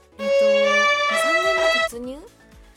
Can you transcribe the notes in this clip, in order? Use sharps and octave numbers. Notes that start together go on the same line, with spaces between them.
C#5
D5
E5
E5